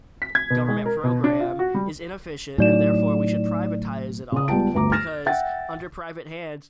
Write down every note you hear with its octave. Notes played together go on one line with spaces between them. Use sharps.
B6
G#6
B2
G#3
A#4
B2
D4
F4
F#4
G3
A2 F#3 D#4 D5 E7
C#3 D#6
C#2 G3 B3 G5 A5 D7
G1 D2 A#5 D6
F6 A6 A#6 E7
E5 F#5 G5 A6